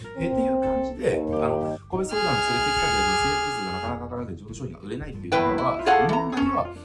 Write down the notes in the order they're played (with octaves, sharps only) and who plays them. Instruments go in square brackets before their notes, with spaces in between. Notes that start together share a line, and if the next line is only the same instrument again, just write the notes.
[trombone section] C4
D#2
[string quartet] G#4 F6
[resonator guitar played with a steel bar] E2 E4 B4 G5
E4
F4 G#4 A4 C#5 F5 F#5
E3 A#5
C#4